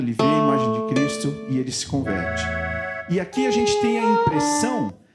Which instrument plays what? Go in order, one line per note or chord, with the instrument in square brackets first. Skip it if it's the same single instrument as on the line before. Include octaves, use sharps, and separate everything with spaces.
[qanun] A3
D5
[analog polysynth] E2 A2
[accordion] C#5 E5 F#5
[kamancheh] G#4
A#4
D4